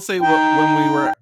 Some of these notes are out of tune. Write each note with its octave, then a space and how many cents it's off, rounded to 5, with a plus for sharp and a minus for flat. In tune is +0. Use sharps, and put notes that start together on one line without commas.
D#4 +0 G5 +0